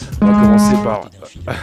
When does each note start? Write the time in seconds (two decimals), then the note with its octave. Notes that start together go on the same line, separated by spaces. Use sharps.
0.22 G#3